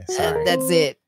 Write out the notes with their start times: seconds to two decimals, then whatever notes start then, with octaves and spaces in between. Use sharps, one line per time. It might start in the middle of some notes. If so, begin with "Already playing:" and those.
0.09 F#4
0.22 G#4
0.36 A#4
0.50 C4 C5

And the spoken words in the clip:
uh, sorry. that's it.